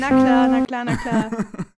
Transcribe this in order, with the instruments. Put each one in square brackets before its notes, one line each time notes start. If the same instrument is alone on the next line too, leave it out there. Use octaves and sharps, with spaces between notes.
[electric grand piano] C4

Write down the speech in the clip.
Na klar, na klar, na klar.